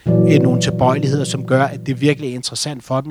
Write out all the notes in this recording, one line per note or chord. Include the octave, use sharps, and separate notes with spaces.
A#2 E3 F#3 D5